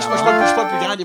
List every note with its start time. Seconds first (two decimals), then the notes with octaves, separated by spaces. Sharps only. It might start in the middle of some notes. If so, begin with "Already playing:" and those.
Already playing: A4
0.09 A3 D5
0.25 F4 F5
0.41 D4 G5
0.57 A4
0.72 C4